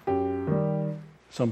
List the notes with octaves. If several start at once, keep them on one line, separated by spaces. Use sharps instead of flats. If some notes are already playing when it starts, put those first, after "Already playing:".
F#2 G4
D#3 G3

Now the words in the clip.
Some